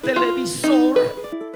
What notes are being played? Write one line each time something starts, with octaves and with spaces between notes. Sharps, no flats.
F4
D#4
B4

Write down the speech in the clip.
televisor?